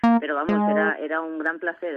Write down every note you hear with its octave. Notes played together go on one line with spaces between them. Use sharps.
A#3
G#3